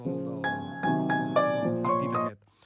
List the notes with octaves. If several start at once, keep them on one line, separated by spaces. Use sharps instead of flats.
C#3 F3
G#5 G#6
C3 D#3 F#3 G#5 G#6
G#5 G#6
D5 D6
A#2 F3
C6
C#5 C#6
D#5 D#6